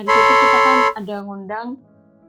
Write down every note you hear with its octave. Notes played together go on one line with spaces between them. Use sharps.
A4 C#5 B5 C6